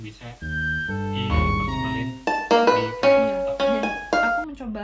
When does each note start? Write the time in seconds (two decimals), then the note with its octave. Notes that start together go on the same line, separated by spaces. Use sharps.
0.42 D#2 G6
0.88 G2 A4
1.30 G#1 D#2 C#6
1.67 C3 A#5
2.27 A5
2.51 A#3
2.67 B4
3.03 C#4
3.60 C#4
3.83 G#5
4.13 F5